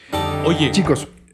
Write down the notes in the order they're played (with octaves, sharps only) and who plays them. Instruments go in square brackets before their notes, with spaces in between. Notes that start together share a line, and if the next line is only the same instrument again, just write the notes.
[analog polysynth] F2 D#4 [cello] D3 [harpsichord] G3 A4 D6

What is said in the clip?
Oye, Chicos,